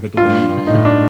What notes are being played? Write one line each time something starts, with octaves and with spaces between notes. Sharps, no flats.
G2 F4
A2 D#4
D4